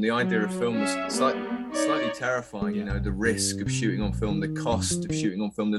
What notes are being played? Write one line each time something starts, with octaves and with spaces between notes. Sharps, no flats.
F#3
C#4 E5
G3 A#3 B3
D#4 C#5 D5
G#3
B1
G2
C3
A#1
D#3
F#2
F3
D#3